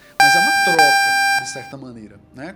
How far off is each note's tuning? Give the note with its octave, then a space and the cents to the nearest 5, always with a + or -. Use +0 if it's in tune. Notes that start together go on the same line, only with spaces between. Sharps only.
G5 +20
G5 +20